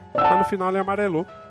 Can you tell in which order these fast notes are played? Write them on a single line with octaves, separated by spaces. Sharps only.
D5 E6 F#5 A5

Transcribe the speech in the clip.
mas no final ele amarelou.